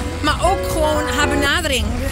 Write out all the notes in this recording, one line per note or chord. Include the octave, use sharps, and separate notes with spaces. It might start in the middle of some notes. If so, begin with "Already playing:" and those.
Already playing: B3
F#4 C#5 F5
C#4
B3
C#4
F4 G#4 D5 G#5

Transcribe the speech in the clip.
Maar ook gewoon haar benadering.